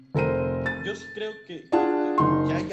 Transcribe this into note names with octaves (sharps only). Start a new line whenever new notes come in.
F1 A4 A#4 C5 D#7
A6
D4 F4 G#4 F#5 A5
F#1 D#4 C6